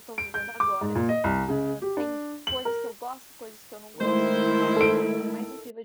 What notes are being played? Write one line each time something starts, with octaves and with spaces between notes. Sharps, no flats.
D7
G6
D6
G#2
A#2
D#5
C2
C#3
G4
D4
F#7
A#4
D#3 G#3 A3 E4 C5
A4 D7